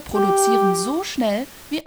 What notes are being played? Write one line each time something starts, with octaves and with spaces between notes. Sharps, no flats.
G4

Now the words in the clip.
produzieren so schnell, wie